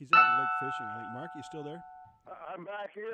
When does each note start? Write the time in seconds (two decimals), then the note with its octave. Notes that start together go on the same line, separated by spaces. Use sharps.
0.13 F#5 A5 E6 F#6